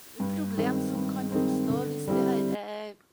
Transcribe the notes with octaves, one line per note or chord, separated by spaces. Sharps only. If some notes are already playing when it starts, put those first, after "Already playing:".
G2
D#3 G#3 C4
G2
D#3 G#3 C4
D3
G3 C4 E4 G4